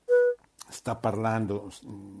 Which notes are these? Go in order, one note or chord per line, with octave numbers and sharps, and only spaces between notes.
B4